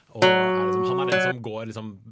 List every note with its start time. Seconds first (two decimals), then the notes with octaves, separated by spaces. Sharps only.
0.22 F#3
1.12 F#3